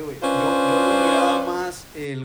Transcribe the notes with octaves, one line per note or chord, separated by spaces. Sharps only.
C#4 D4 F4 B4 C5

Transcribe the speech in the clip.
güey. Yo, yo lo miraba más el